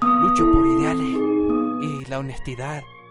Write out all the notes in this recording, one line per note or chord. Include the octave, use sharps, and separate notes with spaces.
B3 D#6
E4 A4
C4
D#4 G#4
B3 D#6